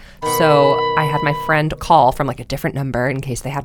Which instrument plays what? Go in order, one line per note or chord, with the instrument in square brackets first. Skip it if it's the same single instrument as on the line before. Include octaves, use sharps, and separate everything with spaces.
[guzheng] B2 D#3 [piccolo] B5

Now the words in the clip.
So, I had my friend call from like a different number in case they had